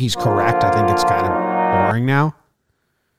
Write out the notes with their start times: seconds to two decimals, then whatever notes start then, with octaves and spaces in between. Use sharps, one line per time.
0.14 D3 F3 A#3 F4
1.28 A#2 F#3 A#3 D#4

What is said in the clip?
he's correct. I think it's kind of boring now.